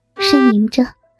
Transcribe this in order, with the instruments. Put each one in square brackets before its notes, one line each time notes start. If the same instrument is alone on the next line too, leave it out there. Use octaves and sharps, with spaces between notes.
[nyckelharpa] G4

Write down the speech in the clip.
呻吟着，